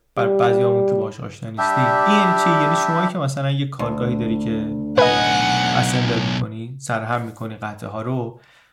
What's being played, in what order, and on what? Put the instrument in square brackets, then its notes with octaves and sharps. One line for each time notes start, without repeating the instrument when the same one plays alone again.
[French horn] G3
[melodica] G3 D4 G4 E5
[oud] D2
[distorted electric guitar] B1 G#5 [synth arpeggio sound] B4 D#5 [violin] F#5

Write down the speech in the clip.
برا بعضی همون که باش آشنا نیستیم. این یعنی چی؟ یعنی شمایی که مثلا یه کارگاهی داری که assemble می‌کنی سرهم می‌کنی قطعه ها رو